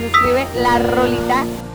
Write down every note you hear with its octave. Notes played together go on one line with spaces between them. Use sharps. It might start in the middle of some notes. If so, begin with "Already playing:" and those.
D#6 E6 B6
A#2